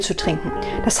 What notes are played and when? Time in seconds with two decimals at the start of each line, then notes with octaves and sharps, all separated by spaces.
0.17 G#4
0.24 C#2 G4
0.47 G#4
0.52 C#3 G3 A#4
0.73 G4